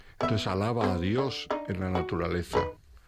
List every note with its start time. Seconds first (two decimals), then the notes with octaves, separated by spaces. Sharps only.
0.21 B3 E5
0.81 B3 C5
1.18 D3
1.50 D4 D#4
1.95 F#4
2.53 D#4 A#4 B4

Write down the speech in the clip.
entonces alaba a Dios en la naturaleza,